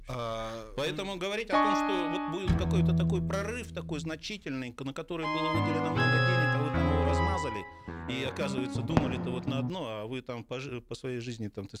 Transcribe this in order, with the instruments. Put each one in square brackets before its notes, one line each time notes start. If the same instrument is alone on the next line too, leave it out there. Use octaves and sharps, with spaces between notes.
[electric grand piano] D4 D#5 G#5 C#6
[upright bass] E2 E3
[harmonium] D#4 G#5 [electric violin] C6
[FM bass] G#2 [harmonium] B3 D4
[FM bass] B2 [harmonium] C4 C#4 G#4 [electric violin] E6 G#6
[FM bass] E2 [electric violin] E4
[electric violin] B5
[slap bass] E2
A#2
F#2
G3
C#4
A2
D#1
F2
F3
B2